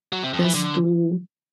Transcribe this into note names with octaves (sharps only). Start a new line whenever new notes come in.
F#3
C3
F2
E3
D3